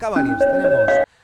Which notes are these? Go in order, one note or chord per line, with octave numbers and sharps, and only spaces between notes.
C#4
C#5
C#5
F5